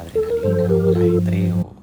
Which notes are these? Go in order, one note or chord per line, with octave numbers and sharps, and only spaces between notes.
A4
A#4
G2 F3 A4 C5
G4 A#4
F4 A4